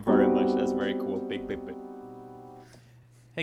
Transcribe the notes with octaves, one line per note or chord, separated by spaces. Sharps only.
G3 B3 C4 D#4 F#4 G4